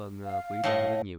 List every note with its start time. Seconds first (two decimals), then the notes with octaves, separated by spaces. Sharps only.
0.24 F5
0.64 A2 A3 D#5